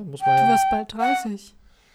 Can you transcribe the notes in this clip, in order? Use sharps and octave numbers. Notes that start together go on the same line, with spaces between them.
G5
F#5